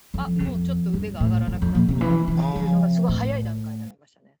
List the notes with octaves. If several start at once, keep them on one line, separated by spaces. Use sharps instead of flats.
F2
F2
G2
A2
F2
F2
A#2
C3
E3
E3
F3
A2